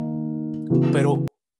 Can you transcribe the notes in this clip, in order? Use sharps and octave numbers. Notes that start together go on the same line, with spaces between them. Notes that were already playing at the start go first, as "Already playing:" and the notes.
Already playing: D#3 A#3 D#4
C#3 E3 B3 F#4